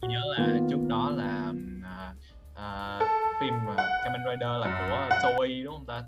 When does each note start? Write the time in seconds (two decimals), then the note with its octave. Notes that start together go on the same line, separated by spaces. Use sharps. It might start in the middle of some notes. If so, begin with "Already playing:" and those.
0.03 F#4
0.38 D#3 A#3 B3 F4
3.00 A4
3.78 F#5
4.65 F#2
5.11 F#5